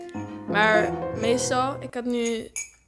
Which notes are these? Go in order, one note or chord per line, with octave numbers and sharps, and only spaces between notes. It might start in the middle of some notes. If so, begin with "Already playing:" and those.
Already playing: F4
G#2
F3 G#3
F4
E2 F#4
C5
B2 G#3
C5
B4
C5
B2